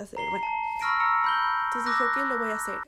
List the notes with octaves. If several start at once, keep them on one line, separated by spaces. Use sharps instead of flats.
A#5 C7 G7
A5
B5 C#6 E6 F6 A#6 D7
A#5 E6 C#7
B5 G6 G7
D6 E6 F#6 A#6